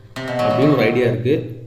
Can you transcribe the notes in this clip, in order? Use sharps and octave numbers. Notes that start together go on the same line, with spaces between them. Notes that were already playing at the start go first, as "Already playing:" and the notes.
C3
B2
F#3
E3
D#3